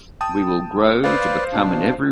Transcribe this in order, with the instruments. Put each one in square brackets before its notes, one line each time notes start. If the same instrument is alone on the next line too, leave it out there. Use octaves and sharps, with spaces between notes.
[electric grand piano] G5 A5 D#6
[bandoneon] B4 D5 [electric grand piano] C5 F5
[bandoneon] B2 D4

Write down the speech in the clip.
we will grow to become in every